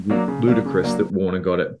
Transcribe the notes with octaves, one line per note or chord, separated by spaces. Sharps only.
F#3 A#3 D4
C#3
F#3 A#3 D4
C#3
F#3 A#3 D4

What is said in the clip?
ludicrous that Warner got it.